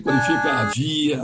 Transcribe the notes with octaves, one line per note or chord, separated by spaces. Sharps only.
D4 G#5
D4
G#4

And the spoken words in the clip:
qualifica a via,